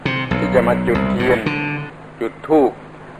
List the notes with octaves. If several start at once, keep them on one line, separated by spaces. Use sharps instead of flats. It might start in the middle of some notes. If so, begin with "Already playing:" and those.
C3
B1
C2
A2
D3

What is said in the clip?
ที่จะมาจุดเทียนจุดธูป